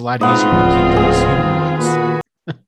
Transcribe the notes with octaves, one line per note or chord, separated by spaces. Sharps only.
G#2 B3 C4 F4 D#5
D1 C#2 A2 F3
G#4
D#3
A#2 F#4 B4